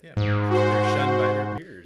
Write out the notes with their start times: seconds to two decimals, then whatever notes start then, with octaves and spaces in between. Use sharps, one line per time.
0.17 G#2
0.50 F#4 C5